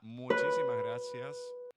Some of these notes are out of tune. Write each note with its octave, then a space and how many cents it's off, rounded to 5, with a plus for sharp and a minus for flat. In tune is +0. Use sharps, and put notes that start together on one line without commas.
B4 -5